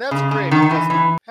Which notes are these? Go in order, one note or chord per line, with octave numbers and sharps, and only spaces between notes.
C#3
C#3
D#3
D#3
E3
E3